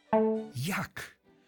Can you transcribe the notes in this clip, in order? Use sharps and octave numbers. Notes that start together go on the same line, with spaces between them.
A3